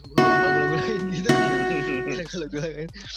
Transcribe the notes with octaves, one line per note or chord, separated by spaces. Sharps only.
F#4
F#4